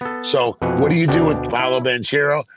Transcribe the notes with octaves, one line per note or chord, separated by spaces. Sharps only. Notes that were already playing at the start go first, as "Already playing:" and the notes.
B3 A4
F2 B2 E3 B4 F#5
D2 B2 D4 G5
E4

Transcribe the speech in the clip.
So what do you do with Paolo Banchero?